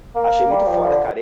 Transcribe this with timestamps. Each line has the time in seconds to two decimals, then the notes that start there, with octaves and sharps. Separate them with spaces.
0.16 A#3
0.50 G3
0.68 F3
0.85 D3